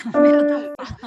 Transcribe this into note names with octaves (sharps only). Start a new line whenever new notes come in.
D4